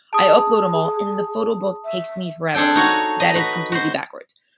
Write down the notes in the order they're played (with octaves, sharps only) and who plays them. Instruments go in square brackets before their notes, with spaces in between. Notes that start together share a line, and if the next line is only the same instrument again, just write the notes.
[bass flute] G#4 [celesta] A5 D#6
[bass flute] E5
[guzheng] C4 D4 G#4 A4 G5
D#4 F#4 C#5
D#5
F#4 B4
F#4 C5